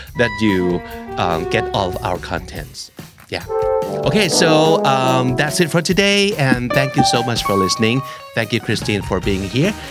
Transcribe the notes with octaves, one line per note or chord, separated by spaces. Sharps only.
B5
A#3
G4
F#4
G4 A4 C5
D2 G2
A#2 D3 G3 A3 B3 D#4
G#3
F#3 E4
D5
G5
C#6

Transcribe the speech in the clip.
that you um, get all of our contents. Yeah. Okay, so um, that's it for today, and thank you so much for listening. Thank you, Christine, for being here,